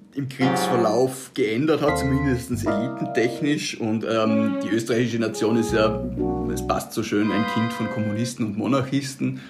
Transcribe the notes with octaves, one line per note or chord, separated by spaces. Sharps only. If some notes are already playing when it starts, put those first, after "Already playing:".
G#2 F#3 F4 G4
D#2 C4 A4 F5 C6 B6
G1
E4 A#4 D5 D#5 F5
C#4
G#4
B1
A#3 D4 F#4
B4 F5 B5 C6 D#6 G6
C5